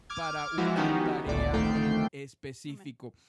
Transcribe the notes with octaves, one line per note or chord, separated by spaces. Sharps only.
D6 F6 G#6
E3 F3 G#3 E4 F#4
D#3 B3 C#4 D#4 F#4 G4
G1 C#2 A2 D5
F2 D3 D#3 A3 G5 C7